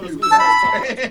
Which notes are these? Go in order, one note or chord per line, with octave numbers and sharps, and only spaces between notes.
E6
A5
B5